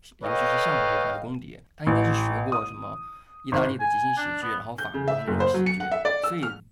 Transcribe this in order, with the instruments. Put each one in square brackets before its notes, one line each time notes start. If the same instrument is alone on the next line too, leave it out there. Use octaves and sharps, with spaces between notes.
[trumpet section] A4 B4 C#5 D#5 F5 G5
[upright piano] A1
D#6
G#1
[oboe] G#5
D4
B3
[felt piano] G6
C#3
E5
F#1
C5
F#3
C#7
F#5
E5
D5
E6
F6